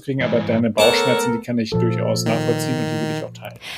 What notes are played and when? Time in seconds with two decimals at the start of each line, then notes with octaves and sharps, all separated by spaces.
0.21 G#2 E3
0.78 A3 B3 A4 A#4 C#5 F#5 A5 D6
1.72 A#2 F3 A4
2.26 D#3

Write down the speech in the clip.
kriegen, aber deine Bauchschmerzen, die kann ich durchaus nachvollziehen und die würde ich auch teilen.